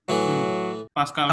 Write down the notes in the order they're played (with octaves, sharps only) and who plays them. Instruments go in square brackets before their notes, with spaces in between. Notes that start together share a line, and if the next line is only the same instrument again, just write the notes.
[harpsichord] A2 E3 [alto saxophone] F#3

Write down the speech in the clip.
Hmm. Pascal.